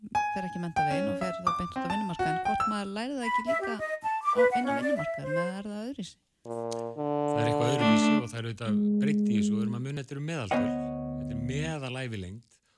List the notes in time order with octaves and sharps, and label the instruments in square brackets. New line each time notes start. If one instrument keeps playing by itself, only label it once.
[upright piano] G#5
G5
C#4
E5
D6
C4
A5
F#4
G5
E6
[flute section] B5
E5
G4
D#5
A5
D6
B4
F#5
C#4
D5
E5
C5
[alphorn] A#2
D3
[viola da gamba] A3 D4
[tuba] G#3
[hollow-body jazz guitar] D2 B3 C5 C#5 D#5 F#5